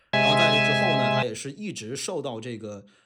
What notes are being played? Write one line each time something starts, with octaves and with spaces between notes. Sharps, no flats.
C3 G#3 E5 G#5